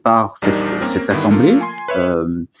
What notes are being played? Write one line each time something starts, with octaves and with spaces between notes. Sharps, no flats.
A#1 E2 G3 D4 D#4 A#4
A#3 C4 C#4 A#4
G2 D3 D#3 B3 E4
F3 A3 A#3 F4
G#5 C6
B4 C#5 E5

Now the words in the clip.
par cette, cette assemblée, euh,